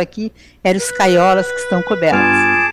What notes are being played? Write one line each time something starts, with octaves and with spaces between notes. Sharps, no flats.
B4
G2 B3 F4 G#4 A5 D6 F6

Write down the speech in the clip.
aqui eram os caiolas que estão cobertos.